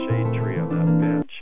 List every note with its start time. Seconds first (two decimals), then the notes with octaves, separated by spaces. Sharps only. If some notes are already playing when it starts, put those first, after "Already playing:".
Already playing: C4 E4
0.09 A#2
0.25 A3
0.41 A3
0.55 E3
0.70 D4
0.87 A#3
1.02 A4